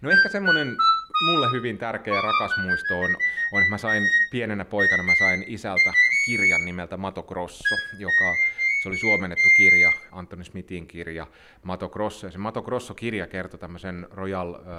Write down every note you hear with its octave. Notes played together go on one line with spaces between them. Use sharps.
G6
F#6
E6
D#6
C#6
D6
D#6
D6
F#6
G6
G#6
A#6
B6
A#6
B6
A#6
A#6
B6
C7
B6
C7
C7
B6
C7
C#7
G#6
A#6
B6
C7
C7
C#7
C#7
C7
C7